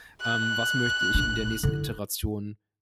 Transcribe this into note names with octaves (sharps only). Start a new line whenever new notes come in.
F#6
A#1 D4
D3 E4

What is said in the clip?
ähm, was möchte ich in der nächsten Iteration